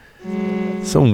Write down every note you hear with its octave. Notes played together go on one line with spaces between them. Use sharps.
F#3 G#3